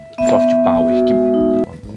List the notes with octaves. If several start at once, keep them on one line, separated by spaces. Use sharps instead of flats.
B3 E5
B3
B3
F#4
G#3
D#4